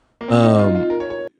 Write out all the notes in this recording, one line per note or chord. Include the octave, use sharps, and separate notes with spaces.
A#3
C4
D#4
F4
F4
A#4
C#5
C#5